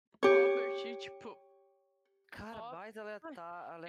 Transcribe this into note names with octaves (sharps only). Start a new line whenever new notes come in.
G4 C#5